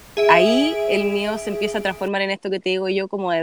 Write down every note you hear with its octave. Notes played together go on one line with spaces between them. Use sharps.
G#4 E5 D7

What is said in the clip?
ahí el mío se empieza a transformar en esto que te digo yo, como de